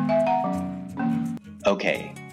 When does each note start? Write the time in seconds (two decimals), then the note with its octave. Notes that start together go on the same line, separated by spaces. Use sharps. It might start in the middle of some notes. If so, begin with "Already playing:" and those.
Already playing: D#3 G#3 B3
0.09 E5 G#5
0.27 F#5 A#5
0.44 F#3 C#4
0.97 E3 A#3 C#4